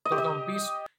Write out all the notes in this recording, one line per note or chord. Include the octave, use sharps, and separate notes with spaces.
D#5
G4
D#5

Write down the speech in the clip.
Τώρα θα μου πεις,